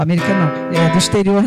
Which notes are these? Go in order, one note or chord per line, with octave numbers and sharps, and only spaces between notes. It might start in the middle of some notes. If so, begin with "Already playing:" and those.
C3 E3 G#3 C4
E3 A3 C4 E4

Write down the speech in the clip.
americano não. É, do exterior